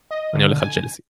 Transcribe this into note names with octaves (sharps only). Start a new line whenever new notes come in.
D#5
D3
G#5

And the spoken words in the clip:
אני הולך על צ'לסי.